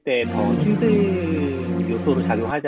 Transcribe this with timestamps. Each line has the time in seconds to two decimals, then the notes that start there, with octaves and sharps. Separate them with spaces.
0.19 F#2 F3 A#3
0.51 D#2 D3 F3
0.83 F#2 F3 B3